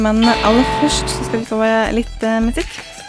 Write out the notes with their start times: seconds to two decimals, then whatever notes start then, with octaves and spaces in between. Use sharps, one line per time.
0.24 C2 A4